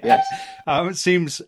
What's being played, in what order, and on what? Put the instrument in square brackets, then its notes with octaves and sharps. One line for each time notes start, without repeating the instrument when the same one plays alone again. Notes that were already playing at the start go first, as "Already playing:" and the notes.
[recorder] G5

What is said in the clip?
Yes, um, it seems.